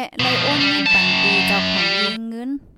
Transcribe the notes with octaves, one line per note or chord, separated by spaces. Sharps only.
B2 F3
G3
F#2 A5
G3